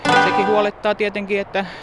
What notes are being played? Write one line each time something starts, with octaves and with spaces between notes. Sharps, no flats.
B3 D4 G4 B4